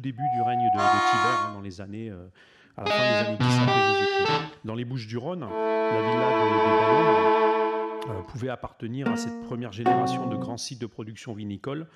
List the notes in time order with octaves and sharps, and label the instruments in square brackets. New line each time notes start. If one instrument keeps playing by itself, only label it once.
[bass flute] F#5
[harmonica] D#4 F4 C#6
[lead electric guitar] G#4 D#5
B2
G4
D#3 A4
[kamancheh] A3 E4
[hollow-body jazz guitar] A#3
B1 C3 C4 F#4